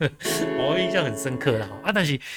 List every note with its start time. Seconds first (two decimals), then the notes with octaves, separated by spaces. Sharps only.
0.25 C#3 E3 A3 F#4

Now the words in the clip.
我印象很深刻啦。啊，但是